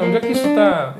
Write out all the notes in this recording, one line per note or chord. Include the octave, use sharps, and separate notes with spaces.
A#3
A#3
C4
D4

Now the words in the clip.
Onde é que isso tá.